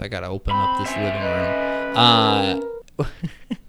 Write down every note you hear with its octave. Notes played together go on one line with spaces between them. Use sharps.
C4 B5
C#4 E5
B4 D#5
A#4